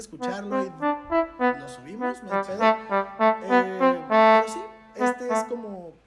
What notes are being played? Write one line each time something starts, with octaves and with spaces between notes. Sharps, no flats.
B3
C4
D4
E4
B3
B3
G3
A3
G3
A3
B3
C4
A3
B3
A3